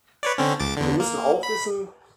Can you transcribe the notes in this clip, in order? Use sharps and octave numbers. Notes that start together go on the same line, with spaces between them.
B4 C#5 D5
D3 C4 C#4
C#2 D6 A6
E2 D3
A#3
B5